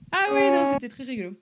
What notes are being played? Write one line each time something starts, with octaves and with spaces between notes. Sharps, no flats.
C#4